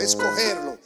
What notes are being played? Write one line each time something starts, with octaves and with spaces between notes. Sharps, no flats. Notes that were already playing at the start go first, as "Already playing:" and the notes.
Already playing: G#2
B4
F4